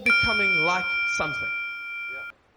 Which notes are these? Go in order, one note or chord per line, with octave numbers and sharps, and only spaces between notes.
F6 D7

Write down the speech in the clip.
becoming like something. Yeah.